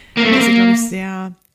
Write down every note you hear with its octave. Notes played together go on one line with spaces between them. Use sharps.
A#3
A3
C4
A#3